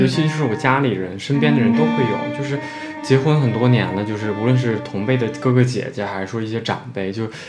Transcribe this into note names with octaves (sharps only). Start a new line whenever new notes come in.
D#3
A#3
D4
D#4
D4
D#4
D4
D4